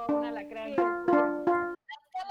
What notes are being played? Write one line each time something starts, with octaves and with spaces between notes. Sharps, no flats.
D4
F4
F4
D4
F4